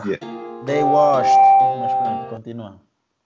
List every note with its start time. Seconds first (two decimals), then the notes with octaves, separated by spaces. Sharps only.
0.21 A#3 F4 G#4
0.67 C3 D#4 G4
1.13 G3 C4 D#4
1.60 C3
2.05 A#3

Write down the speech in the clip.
dia. They washed. Mas pronto, continua.